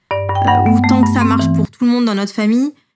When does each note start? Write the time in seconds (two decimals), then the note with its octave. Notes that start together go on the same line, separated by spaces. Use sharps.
0.11 G2 D5
0.29 G2
0.35 G5
0.47 G2 F#5
0.66 B3
0.84 A3
1.03 G2
1.21 C4
1.39 E3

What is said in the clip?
euh, où tant que ça marche pour tout le monde dans notre famille,